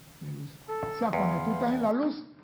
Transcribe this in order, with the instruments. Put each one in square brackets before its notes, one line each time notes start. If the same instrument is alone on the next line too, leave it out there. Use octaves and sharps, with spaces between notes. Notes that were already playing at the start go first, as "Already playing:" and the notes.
[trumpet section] A4
[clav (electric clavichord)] E2 [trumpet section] B4 F5 C6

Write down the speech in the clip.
de luz. O sea, cuando tú estás en la luz,